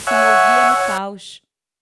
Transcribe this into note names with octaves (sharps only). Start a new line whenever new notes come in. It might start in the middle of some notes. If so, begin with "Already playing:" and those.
C#5 E5 F#5 G#5